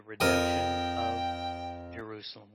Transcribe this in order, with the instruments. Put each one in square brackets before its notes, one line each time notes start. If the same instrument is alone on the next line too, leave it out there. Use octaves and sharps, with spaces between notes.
[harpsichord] F2 A#4 D#6 [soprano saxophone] G5